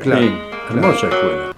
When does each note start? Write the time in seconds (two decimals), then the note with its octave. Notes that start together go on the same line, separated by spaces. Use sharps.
0.22 G#3
0.52 A#3
0.83 A#3
1.11 F#3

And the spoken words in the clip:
Claro, Sí, claro. hermosa escuela.